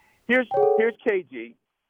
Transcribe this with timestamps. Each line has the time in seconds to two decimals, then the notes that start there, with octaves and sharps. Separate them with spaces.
0.51 G5
0.54 C#5
0.57 G#4
0.60 F#5
0.63 A4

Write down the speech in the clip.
Here's here's KG,